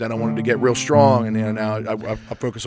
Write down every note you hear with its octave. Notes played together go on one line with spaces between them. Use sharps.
A2 D3
C3
A2
A2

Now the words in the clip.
Then I wanted to get real strong, and you know now I, I, I focus